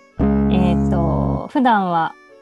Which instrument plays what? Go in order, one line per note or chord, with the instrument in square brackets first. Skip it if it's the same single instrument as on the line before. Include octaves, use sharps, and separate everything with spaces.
[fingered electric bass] C#2 C#3 G3 G#3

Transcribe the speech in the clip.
えっ、と、普段は、